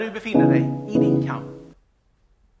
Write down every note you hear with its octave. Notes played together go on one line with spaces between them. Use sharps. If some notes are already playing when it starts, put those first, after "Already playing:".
C#3 E3 B3 D#4 G#4
C#3 E3 B3 D#4 G#4